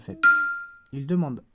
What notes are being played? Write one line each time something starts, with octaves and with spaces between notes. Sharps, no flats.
F6